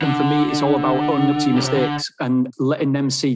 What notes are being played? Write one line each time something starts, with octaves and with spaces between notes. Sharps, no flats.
D3
C3
D3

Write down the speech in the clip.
And for me, it's all about owning up to your mistakes and letting them see